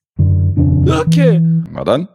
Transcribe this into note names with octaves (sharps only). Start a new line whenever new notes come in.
F#2 D3
D#1 F2 C#3 D4
E3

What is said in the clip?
Okay. Na dann.